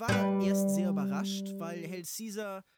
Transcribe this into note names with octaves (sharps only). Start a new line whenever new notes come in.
G3 B4